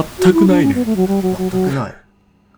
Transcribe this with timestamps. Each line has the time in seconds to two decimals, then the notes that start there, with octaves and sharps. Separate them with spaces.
0.19 F#4
0.33 E4
0.48 D4
0.63 C#4
0.74 B3
0.85 A3
0.96 F#3
1.08 G3
1.22 F#3
1.37 F#3
1.52 F#3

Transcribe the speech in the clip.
全くないね。全くない。